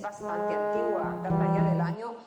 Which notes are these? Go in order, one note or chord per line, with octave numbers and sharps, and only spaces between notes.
G#3 G#4
G#4
F4
F3
E3 G3
E3